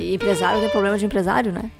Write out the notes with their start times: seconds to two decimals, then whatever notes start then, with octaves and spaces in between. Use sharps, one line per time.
0.21 A#4
0.32 A#4
0.43 B5
0.55 D5